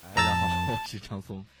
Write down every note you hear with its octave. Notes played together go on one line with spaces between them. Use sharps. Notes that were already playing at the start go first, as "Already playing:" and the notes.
F2 A5 A#5 E6 A6